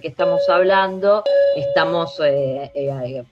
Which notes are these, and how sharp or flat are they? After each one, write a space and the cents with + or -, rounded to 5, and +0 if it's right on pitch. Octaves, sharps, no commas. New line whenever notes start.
C#5 +30
C#5 +20